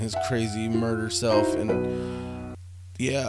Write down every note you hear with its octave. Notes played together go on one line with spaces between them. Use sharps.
E5 F#5
F4
D#4 E4 F#4 C5 A#5
B1 B2 B4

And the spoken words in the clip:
his crazy murder self. And yeah,